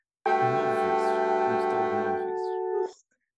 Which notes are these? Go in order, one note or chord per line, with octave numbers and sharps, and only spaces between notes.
G2 A3 F#4 A4 G5